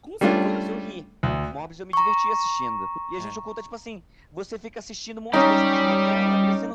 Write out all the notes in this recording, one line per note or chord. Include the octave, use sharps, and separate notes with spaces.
G3 A3 C#4 D4 F4
D2
A#5 C#6
G3 C#4 D#4 G4